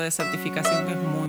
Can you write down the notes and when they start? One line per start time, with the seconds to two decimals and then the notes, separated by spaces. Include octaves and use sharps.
0.20 F#3 C#4 F#4 E5
0.65 E5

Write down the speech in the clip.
de certificación que es muy,